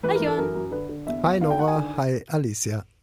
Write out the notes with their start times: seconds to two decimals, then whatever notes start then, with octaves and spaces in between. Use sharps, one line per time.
0.03 E3 B4
0.15 E3 A#4
0.27 A4
0.37 F#2 A#4
0.55 F#2
0.71 D3 B4
0.89 D3
1.07 E2 E5
1.24 E2
1.41 D#3 F5
1.50 G5
1.58 D#3 F#5
1.68 G#5
1.75 D3